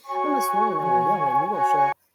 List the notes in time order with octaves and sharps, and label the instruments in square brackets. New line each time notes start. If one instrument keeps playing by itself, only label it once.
[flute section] F#4 C#5 G#5 C#6
F#4 C#5 G#5 C#6
F#4 C#5 G#5 C#6